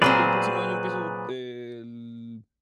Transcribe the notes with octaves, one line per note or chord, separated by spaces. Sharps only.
A#2 F#3 C4 G#4 B4 D5